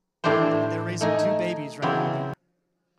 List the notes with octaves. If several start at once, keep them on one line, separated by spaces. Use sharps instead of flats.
A2 E3 A3 D4 G4 C5
A3 D#4 G#5
C#3 E3 F#3 B3 C4